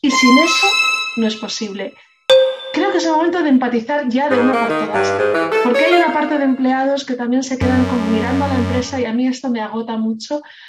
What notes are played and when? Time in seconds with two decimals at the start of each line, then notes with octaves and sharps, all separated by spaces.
0.14 C6
0.47 E6
2.30 C5
4.29 G#2
4.52 A#3
4.68 D#3
4.93 G2
5.17 G#2
5.33 E3
5.50 A4
5.73 C#5
5.91 F5
7.61 F#2